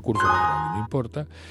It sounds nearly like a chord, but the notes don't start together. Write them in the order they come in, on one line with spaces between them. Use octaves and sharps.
C6 F#6 D#6 G#5 A#5